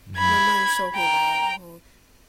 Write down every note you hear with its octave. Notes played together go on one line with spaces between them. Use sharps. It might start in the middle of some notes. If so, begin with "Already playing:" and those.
B5 G#6
G5 A#5